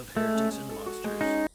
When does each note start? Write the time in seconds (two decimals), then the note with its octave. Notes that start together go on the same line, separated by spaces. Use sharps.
0.17 G#3 A3
0.34 C#4
0.52 G#3
0.69 A4
0.86 F#4
1.04 G#3
1.21 C#4 D#4